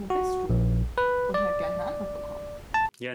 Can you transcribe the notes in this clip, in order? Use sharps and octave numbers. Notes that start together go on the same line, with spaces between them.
F#4
A#1
B4
D5
A5